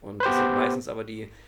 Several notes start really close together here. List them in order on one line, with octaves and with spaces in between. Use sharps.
B4 C5 G4 B3